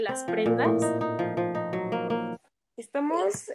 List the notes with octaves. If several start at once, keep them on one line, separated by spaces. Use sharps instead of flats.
C4
F3
A#2
A2
D#4
D#4
F3
F3
D#4
F#3
A#3
A#3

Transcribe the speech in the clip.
las prendas. Estamos,